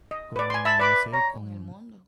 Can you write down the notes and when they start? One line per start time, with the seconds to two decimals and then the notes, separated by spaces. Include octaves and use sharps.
0.11 D#5
0.36 B4 D5
0.50 G#5 C6
0.65 E5 A5 B5 E6
0.80 B4 D5 B5 D6
1.13 C#5 A#5